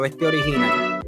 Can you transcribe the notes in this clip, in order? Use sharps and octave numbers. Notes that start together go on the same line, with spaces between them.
D5
F#3 B3 D4 E5